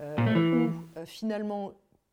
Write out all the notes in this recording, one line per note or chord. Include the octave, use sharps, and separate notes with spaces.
A#2
A3
E3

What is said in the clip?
où finalement